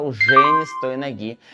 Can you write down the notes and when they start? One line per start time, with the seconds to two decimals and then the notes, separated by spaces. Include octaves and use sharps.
0.21 C7
0.28 G6
0.36 D6
0.44 C6